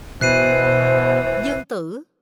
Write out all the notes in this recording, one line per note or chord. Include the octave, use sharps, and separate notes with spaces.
B2 E3 C5 F#6 C7 D#7